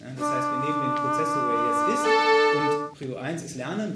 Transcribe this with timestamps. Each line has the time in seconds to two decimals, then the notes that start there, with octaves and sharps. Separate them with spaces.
0.18 D4
2.05 A4